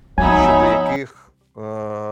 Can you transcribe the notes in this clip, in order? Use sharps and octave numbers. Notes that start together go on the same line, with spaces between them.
F3 F#3 B3 D#4 E5 G#5 B5